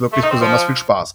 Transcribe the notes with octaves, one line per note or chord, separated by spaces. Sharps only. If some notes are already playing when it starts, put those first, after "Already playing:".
A3
D#4
C4
F3